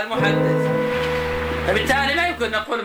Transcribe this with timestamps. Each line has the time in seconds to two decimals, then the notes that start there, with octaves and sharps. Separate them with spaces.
0.15 D#3 A3 C4 B4
0.90 D#2